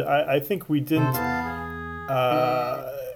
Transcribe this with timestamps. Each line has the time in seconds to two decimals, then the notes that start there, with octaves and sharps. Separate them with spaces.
0.97 C3 A4 C5
1.14 E2 B3 F5 A5
1.45 G#4
2.31 D#3 D#5 E5